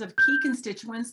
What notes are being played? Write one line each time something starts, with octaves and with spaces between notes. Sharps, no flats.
G6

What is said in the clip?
of key constituents